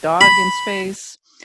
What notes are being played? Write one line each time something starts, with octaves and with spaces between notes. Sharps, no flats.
B5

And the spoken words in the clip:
dog in space.